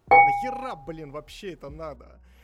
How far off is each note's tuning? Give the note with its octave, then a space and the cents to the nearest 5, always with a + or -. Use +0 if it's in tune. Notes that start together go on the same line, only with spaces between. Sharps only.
G#5 -45